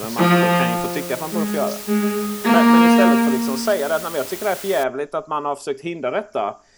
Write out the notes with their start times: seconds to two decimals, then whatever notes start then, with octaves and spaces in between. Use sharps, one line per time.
0.19 F3
1.32 G#3
1.88 G#3
2.45 A#3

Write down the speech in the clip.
Men man får, kan ju få tycka att man borde få göra. Men, men istället för liksom att liksom säga det att jag tycker det är för jävligt att man har försökt hindra detta.